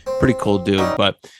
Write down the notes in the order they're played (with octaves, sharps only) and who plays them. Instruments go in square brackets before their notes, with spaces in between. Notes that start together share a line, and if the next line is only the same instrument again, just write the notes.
[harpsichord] C4
[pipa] G3 B3 D#4 [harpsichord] C#4 E4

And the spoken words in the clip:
pretty cool dude. But